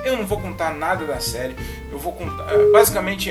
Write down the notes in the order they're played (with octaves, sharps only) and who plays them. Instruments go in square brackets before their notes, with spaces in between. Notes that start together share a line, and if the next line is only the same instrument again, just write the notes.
[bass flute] G#4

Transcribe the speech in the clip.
Eu não vou contar nada da série. Eu vou contar. Basicamente